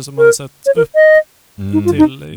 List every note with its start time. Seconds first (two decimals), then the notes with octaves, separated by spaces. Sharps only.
0.18 A#4
0.66 C#5
0.76 A#4
0.95 D#5
1.73 D#4
1.85 F4
1.98 D#4